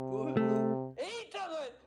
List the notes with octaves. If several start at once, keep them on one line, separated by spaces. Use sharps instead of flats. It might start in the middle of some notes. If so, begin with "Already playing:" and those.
Already playing: C3
C3 A3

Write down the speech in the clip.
Porra, não. Eita, doido!